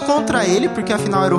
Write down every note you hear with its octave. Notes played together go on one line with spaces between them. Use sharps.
C#4
A3
F3
F#4
A#3
F#3
C#3
C#3